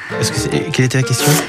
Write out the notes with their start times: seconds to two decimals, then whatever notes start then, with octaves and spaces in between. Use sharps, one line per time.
0.10 F3 A3 C5
0.30 D#3 G#3
0.51 C4 F4 A4
1.02 A#3
1.18 D3 F#3 F#4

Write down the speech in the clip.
Est-ce que quelle était la question?